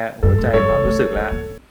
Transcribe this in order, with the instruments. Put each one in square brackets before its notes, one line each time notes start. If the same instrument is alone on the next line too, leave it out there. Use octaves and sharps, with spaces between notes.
[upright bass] G2 [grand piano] A4
[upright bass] A2
[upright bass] G2 [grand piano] A4 C#5
[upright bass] C#3
A3
A#3
A#3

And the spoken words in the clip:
หัวใจความรู้สึกแล้ว